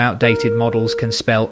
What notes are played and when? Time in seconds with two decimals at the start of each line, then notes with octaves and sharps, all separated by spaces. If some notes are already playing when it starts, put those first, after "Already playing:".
0.23 A#4